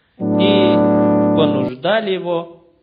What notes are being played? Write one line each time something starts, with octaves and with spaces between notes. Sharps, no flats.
A2 F#3 B3 D4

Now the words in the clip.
И понуждали его